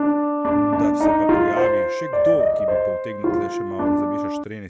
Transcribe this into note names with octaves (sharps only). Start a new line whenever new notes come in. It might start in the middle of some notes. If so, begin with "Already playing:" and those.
Already playing: D4
D4
D4
D#4
F4
C5
D5
D5
D#5
D#5
C5
F4
D4